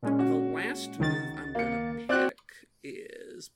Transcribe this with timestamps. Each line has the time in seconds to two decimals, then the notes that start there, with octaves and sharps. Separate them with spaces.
0.03 A#2 G#3 C#4
0.19 F#4
0.99 C#2 D#3 A6
1.55 A#3 C#7
2.09 C4 F#4 D5 F#6